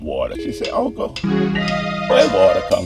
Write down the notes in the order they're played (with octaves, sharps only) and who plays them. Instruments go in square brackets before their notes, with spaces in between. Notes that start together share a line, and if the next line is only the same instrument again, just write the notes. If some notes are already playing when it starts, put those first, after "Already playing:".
[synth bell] E4 G#4
[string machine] C#3 F#4 G#4 [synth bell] E3 G3 E4
[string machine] D#5 F5 D#6 [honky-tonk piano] A#6 B6 F7
[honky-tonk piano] B4 C5 D5